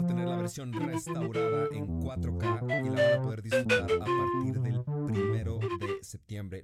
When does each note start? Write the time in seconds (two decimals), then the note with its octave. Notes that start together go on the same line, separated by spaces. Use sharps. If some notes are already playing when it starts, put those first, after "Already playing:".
Already playing: F3
0.73 E4
0.79 E3 D4
0.92 E4
1.06 E3 F4
1.21 G4
1.34 E3 A4
1.52 D3
1.70 D3
1.88 E2
2.16 F2
2.23 E2
2.31 F2
2.42 A2 F4
2.61 B2
2.69 E5
2.73 D3
2.78 C3
2.97 D5
3.52 B2 C5
3.65 A2 B4
3.79 F2
3.88 A4
3.92 F2
4.06 C3 F4
4.34 C3
4.55 C3
4.61 B2
4.87 D3
5.09 A2
5.15 G2 G4
5.28 A2
5.42 F2
5.56 A2
5.62 G4
5.69 F4
5.81 F4
5.87 G4